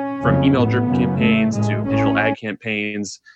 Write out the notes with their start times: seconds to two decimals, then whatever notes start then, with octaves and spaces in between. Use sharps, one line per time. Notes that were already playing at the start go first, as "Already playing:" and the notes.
Already playing: C#4
0.22 F#1 F2 C#3
0.54 A1 A2 B3
0.88 F#1 F#2 C#3
1.20 A1 A2 A3
1.53 A1 A2 G#3
1.86 A1 A2 C#4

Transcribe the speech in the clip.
from email drip campaigns to digital ad campaigns.